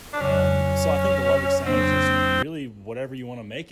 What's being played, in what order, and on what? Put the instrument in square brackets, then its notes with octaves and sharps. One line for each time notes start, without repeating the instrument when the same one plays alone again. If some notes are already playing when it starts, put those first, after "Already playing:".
[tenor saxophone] D4
[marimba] F2 C#3 F#3 [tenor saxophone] C#4
[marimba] F2 C#3 F#3 A#3 D4 [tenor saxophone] C4